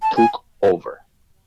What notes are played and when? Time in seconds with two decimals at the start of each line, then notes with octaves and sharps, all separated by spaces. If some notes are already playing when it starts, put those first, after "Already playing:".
0.03 A5
0.16 G#5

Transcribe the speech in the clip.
took over.